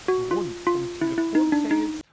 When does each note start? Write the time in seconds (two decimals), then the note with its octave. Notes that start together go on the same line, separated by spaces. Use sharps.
0.08 F#4
0.31 F4
0.67 F4
1.01 E4
1.18 E4
1.35 D#4
1.52 D4
1.71 D#4